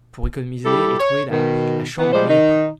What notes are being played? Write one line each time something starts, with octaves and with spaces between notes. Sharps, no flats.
G3 E4 G4 A4
C#5
B2 D#3
E3 B3
F3 G3 G#3 C5
D#3 D#4